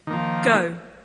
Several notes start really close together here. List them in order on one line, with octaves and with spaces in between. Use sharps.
D#3 A#3 F3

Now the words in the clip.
Go,